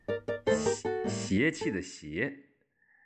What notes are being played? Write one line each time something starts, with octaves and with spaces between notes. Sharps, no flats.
A#4 D5
A#4 D5
D#2 D#3 A3 A4 C5
G4 A#4
F#4 A4
A2 G3 A#3
A4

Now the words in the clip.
邪邪气的邪。